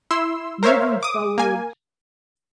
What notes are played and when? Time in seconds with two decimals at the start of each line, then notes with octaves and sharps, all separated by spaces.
0.11 E4 C6 E6
0.63 A#4 C5 C#5 E5 F5
1.03 D6 D#6
1.38 A#3 G#5